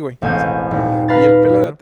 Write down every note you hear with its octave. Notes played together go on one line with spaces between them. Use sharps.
E1 A1 C4 G#5 G6
D#1
B4 F5 A#5 B5 A6